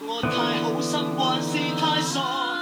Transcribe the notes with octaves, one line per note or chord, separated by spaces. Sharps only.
D3 E3 B3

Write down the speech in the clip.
心还是太傻，